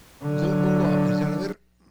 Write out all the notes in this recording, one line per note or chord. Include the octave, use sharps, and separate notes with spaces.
D3 F#3